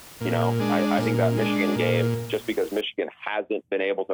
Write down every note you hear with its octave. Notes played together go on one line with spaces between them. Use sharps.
A#2
G#3 D4
A#2
G#3 D4
A#2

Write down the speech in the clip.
you know, I, I think that Michigan game, just because Michigan hasn't been able to